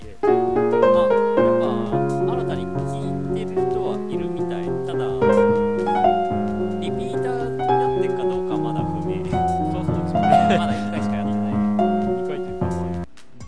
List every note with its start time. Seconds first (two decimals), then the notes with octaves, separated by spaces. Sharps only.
0.23 G#4
0.27 A#2 F#4
0.55 A#2 G#4
0.72 A#4
0.82 G#3 C5
1.10 G#3 A#4
1.37 A#2 C5
1.65 G#3
1.92 C#3 F4
2.20 F#3
2.48 F#2
2.75 C#3
3.02 F#2
3.29 F#3
3.57 C3 F#4
3.85 G#3
4.12 F3
4.39 F3
4.67 C3
4.93 C3
5.21 G#2 A#4
5.29 C5
5.37 A#4
5.49 G#2
5.76 F#3
5.86 G#5
5.95 F#5
6.03 F#3 F5
6.30 G#2
6.59 F#3
6.86 C3
7.13 C3
7.41 C3
7.59 F#5
7.68 C3 G#5
7.96 F#3
8.22 F#3
8.50 D#3
8.78 F2
9.05 F#3
9.33 F2 F#5
9.59 D#3
9.88 F2
10.15 G#2 F5
10.23 F#5
10.32 F5
10.42 G#2
10.70 G#2
10.97 G#2
11.24 G#2
11.52 G#2
11.79 F#3 F5
12.07 F#3
12.35 F#3
12.61 F2